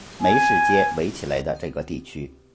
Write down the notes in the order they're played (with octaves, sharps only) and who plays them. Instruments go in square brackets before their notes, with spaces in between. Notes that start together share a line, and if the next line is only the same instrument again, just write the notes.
[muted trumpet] G#5